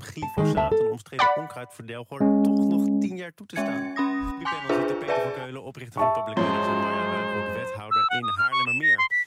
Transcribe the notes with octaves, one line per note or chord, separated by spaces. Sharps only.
A5
D#3 G#3
D2 E5 A5
A4
D5 F#5 B5
G#3 C#4
G#3 C#4 E5 G#5 G#6 C#7
C#4 B5 D#6 A#6
G#5 C6 D6 G6 B6 F7
D4 F4 G#4 B4 C5 E5
G#4 B4 D5 E5 G#5 A5
E5 A5 C#6
F#2 F3 F#3 G#3 C5
E6
F#5
D#6
F6
C#6
E7
A#6
C6
B6